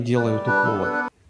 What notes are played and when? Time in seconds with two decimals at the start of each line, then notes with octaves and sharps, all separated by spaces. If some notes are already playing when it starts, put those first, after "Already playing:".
0.16 B4
0.20 G3 D5
0.47 D4 B4
0.64 A4
0.73 B3
0.82 B4
0.93 B4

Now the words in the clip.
делают уколы.